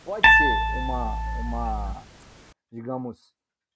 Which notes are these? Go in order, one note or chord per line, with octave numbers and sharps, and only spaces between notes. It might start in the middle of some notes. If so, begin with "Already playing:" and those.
A1 A5